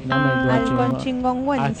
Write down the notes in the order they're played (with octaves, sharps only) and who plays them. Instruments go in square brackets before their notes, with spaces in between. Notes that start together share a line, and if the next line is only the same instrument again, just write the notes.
[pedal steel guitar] C4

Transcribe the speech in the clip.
Dame tu Al conchingonguenzas.